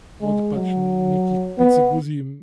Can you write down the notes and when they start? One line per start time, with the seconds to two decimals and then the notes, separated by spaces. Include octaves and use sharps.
0.21 G#3
0.55 F#3
1.58 B3